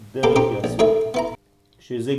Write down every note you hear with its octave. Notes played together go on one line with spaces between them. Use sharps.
A#3 B3 G4 A4
C4 C#4 D#4 G4
A#1
A2 D#3 G#4 C#5 E5
B3 E4 A#5